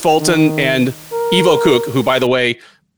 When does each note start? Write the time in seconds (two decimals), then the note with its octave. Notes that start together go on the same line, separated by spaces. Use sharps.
0.19 D#3
1.12 A#4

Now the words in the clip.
Fulton, and Ivo Cook, who by the way,